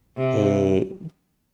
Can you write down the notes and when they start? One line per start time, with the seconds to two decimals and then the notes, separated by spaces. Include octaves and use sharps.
0.17 C3